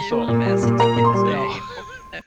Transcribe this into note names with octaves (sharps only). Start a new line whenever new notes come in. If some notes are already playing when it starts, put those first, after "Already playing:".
Already playing: A#5
A#3
A#2
G3
A#2
A#3 A#5
A#2
C6
G3